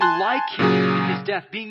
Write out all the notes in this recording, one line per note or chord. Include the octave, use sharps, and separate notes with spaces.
G#5 A5 C6 F#6
A#2 C#3 F#3 G#4